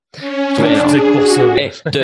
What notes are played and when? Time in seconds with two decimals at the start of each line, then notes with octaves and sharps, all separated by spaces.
0.20 C#4
0.52 D4
0.84 G#4
1.16 F#4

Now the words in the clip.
Je suis trop pudique pour ça.